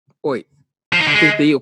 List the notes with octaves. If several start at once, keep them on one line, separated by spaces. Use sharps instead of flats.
F3
D#4
D3
G#3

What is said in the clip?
Hoy. ¿Qué te digo?